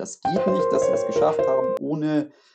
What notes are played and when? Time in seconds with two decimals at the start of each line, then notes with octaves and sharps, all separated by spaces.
0.25 G5
0.36 C5
0.48 C5
0.59 A#4
0.75 C5
0.82 C#5
0.93 C5
1.16 A#4
1.39 C5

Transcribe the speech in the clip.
Das geht nicht, dass sie das geschafft haben, ohne